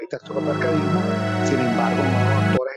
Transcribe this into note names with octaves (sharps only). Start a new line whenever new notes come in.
G#2 D#3 F#3 E5
E5
F#5
F#5
G#5
F#5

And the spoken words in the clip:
vista del supermercadismo, Sin embargo, nuevos actores